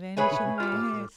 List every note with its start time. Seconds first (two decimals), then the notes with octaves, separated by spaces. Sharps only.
0.17 G#4 B4 C#5 E5 G#5
0.60 F4 G4